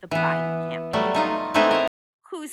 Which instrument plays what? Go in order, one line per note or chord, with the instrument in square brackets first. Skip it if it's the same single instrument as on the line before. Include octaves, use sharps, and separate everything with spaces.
[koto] E3 B3
F#3 G3 A3
A3 D#4 F4
G#3 A3 B3 C4 D#4 E4
A#4 A5